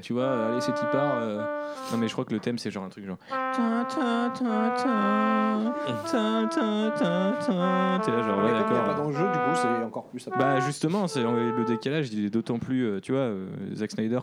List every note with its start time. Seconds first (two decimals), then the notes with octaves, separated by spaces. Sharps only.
0.20 D4
1.36 D4
1.75 C4
3.31 C4
3.70 C4
4.48 B3
4.86 C4
5.64 D4
6.03 E4
6.81 D4
7.59 C4
7.98 A3
8.36 A3
9.14 B3
10.31 F#4
11.09 A4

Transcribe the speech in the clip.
Tu vois, allez, c'est part. euh. Non, mais je crois que le thème c'est genre un truc genre. T'es là genre ouais comme il n'y a d'accord. pas d'enjeu, du coup, c'est encore plus. Bah justement, c'est le décalage, il est d'autant plus, euh, tu vois, euh, Zack Snyder